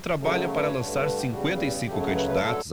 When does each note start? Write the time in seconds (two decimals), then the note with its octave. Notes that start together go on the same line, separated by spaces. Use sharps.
0.17 F#2 C#3 F#3 A3
0.46 C#5
0.56 B4
0.65 C#5
0.74 G2 D3 A3
1.02 B4
1.17 G4
1.30 E2 C#3 G3 F#4
1.87 F#2 C#3 F#3 A3 G4
2.01 C#5
2.15 B4
2.28 B4
2.43 D3 F#3 A3 A4